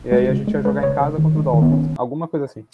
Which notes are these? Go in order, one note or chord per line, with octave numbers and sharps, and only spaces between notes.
G#3 F#4
C#3
G#3
G#3 B4
C#3 C#5
C#3
D#3
G#3
D#3
B3
C#4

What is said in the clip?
E aí a gente ia jogar em casa contra o Dolphins. Alguma coisa assim.